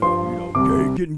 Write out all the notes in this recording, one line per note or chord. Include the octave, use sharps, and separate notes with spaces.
G2 F3 C6
C2 C3 G3 D6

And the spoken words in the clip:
of you know getting